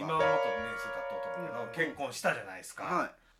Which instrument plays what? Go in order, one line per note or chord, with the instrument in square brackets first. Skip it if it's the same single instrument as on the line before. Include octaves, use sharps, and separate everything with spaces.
[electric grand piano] A#4 C#5 D5 F5 B5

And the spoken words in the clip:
今はもっと年数経っとうと思うけど、うん。結婚したじゃないですか、は